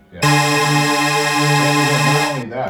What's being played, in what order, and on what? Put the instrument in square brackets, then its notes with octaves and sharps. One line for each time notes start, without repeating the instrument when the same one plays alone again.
[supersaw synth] D3 G#5 C6 A#6 D#7 E7